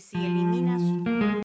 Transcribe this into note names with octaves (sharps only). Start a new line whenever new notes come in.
F3
A#3
G#3